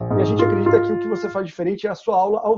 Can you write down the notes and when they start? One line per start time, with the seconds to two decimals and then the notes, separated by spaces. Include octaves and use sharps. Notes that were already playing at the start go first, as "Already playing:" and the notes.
Already playing: A#1
0.11 G#2
0.39 F4
0.66 F4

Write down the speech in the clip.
E a gente acredita que o que você faz diferente é a sua aula ao